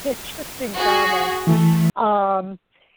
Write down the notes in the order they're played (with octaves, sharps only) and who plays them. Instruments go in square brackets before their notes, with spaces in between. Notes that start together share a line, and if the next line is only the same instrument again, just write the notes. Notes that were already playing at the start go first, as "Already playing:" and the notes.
[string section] F#4 G#4
[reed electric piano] E3 [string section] A3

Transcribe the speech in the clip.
interesting comment. Um,